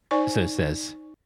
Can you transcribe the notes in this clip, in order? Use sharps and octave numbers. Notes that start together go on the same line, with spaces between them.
D#4 C5 D5 G#5 C#6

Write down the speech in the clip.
So it says,